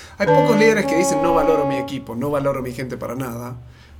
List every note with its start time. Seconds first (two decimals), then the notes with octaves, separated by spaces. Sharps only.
0.26 D#3 D4 B4 A5
0.81 C#4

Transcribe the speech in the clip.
hay pocos líderes que dicen, no valoro mi equipo, no valoro mi gente para nada,